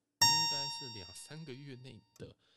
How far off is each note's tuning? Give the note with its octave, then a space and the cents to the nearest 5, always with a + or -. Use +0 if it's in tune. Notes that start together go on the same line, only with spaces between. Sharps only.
A#5 -15